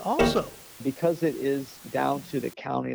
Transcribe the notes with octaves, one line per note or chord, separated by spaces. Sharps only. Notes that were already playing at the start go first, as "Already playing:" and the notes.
D#2 E4 A#4 D5 G5 C#6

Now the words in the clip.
also, because it is down to the county